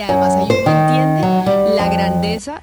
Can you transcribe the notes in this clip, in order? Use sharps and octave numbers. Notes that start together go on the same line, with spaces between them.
F#2
C5
D#3
F#3
G3
F2